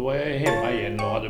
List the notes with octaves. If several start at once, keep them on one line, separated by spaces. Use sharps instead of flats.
F4 C#5 A5 A6
C#5 G5 C#6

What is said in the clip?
var jag hemma igen och hade